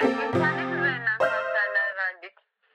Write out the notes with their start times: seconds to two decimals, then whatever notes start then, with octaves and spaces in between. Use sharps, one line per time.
0.01 A#3 C4 A4
0.33 C3 F3
1.20 C5 D#5 E5 F6 G6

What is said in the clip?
E, internet üzerinden konserler verdik.